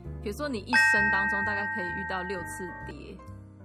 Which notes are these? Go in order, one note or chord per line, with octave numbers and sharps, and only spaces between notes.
A5 G6 A#6